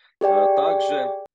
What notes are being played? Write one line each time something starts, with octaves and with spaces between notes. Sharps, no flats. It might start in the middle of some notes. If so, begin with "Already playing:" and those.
G4 G#4 D5 G5